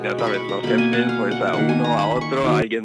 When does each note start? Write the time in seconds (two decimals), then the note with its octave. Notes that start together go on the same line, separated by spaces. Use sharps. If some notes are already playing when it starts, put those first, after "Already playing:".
Already playing: B2 G#3 B3
0.18 B5
0.27 C#6
0.34 B5
0.49 A#5
0.63 B2 A#3 B5
0.78 G#5
0.93 F#5
1.09 F5
1.31 F#5
1.53 D#3 A#3 F#5
1.69 G#5
1.84 A#5
1.99 B5
2.21 C#6
2.44 D#3 F#3 B3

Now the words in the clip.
ya sabes, los jefes, pues a uno, a otro, a alguien